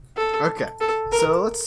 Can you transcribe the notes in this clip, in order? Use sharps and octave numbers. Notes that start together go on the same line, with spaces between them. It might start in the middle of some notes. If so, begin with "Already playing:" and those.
A4
A4
A#4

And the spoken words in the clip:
Okay, so let's.